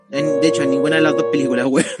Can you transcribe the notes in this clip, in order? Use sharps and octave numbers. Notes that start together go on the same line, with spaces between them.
A#2 C#5
A#2
A#2
A#2